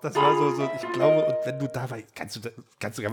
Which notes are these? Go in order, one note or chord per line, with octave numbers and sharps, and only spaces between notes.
F4 G#4 A#5 B5
E5
F4
A#4 D#5